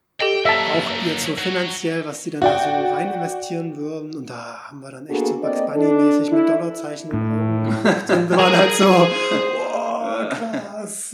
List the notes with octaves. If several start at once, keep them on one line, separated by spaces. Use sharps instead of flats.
G4 A4 D#5 G5
F#3 A#3 E5 A5
F#3
F#4 D5 G5
A#3 B3 D4 F#4 G#4 A4
A#3 C4 A4 D5 D#5
D4 A4
E4
A2
G#4 A#4 G#5
C5
C5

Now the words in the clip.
auch jetzt so finanziell, was die dann da so rein investieren würden. Und da haben wir dann echt so Bugs Bunny-mäßig mit Dollarzeichen in den Augen geguckt und wir waren halt so, wow, krass.